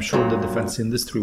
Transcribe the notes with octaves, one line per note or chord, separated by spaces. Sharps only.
G2 A#2 F#3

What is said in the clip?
sure the defense industry